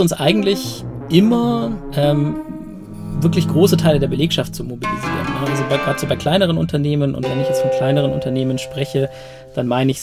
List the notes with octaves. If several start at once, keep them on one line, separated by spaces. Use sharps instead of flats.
E4
C4
A#2
B1
C#3
F3
C#3
D#4
G#2 E3
G#3
E3 F#3 B3 C#4 E4
D3 C#4
C#3 A3 C4 D4 D#4
F3 G#3 C4 G#4 C5 D5
C2 F2
C3 B4 F#5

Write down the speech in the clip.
uns eigentlich immer ähm, wirklich große Teile der Belegschaft zu mobilisieren. Ne? Also gerade so bei kleineren Unternehmen und wenn ich jetzt von kleineren Unternehmen spreche, dann meine ich